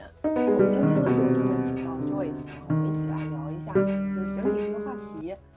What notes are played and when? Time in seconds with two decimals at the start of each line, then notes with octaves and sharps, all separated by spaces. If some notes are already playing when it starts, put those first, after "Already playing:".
0.24 D#4
0.36 B3
0.47 G#3
0.59 G3
0.83 D#3
0.95 C3
1.06 B2
1.17 C3
2.00 D3
2.70 D#3
3.75 G3
4.45 G#3